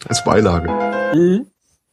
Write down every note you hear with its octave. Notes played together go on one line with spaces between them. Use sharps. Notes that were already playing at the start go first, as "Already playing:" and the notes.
F5
G#3 B3 E4 B4 G#5
F5
C5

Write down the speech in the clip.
Als Beilage. Mhm.